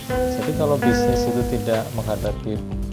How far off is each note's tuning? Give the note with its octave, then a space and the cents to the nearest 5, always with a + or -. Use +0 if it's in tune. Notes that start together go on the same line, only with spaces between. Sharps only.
B3 +35
B3 -35